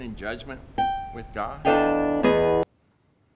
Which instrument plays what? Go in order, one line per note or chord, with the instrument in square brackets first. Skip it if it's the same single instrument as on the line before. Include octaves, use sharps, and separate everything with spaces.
[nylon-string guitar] G5
E2 D4 A4 D#5 F5 G5
E2 B3 G#4 D#5